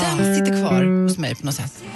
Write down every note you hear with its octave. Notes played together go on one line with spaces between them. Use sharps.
G3
F#3